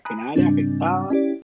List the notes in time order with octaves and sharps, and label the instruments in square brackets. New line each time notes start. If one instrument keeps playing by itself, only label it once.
[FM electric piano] G#5 A#5 B5 D#6 F#6
G#2 C#3 G3 C4 D4
C#4 E4 G4 D5